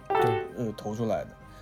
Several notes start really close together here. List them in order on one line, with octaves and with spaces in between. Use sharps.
G4 A4 F#4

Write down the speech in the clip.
对，呃投出来的。